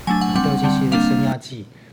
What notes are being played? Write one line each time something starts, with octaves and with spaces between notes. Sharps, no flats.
F#3 A3 D4 G#5
F#5
G3 C4 F#5
D3 G3 C4
G3 A#3 D4 F5